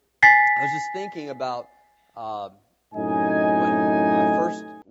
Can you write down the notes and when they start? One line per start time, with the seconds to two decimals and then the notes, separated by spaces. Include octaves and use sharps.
0.23 G#5 A6 B6 C7
2.94 F#2 A2 C3 D#4 D#5 G#5